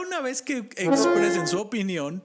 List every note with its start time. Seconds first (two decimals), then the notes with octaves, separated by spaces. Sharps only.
0.84 E3
0.90 C#4
0.97 A3
1.03 F4